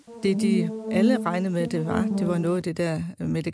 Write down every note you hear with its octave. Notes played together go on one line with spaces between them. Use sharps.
A#3
A3
G3
A3
A#3
A#3
A3
G3
F3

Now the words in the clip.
det, de alle regnede med, det var, det var noget af det der med det